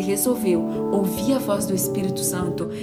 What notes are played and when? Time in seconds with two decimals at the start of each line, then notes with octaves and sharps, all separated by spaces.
0.10 D3 D4
0.26 A3
0.32 D4
0.43 A3
0.53 E4
0.59 D3
0.75 D3 A4
0.91 A3
0.97 A4
1.07 A3
1.24 D3
1.40 A3 D4
1.56 E3
1.62 D4
1.72 C3
1.84 G4
1.89 C3
2.05 A3
2.22 E3
2.27 D4
2.38 C3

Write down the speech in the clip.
resolveu ouvir a voz do Espírito Santo